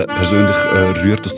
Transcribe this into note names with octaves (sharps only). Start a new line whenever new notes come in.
D4